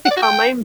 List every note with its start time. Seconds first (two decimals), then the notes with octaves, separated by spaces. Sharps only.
0.05 F#5
0.11 D5
0.17 F#4
0.22 G5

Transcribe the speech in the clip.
c'est quand même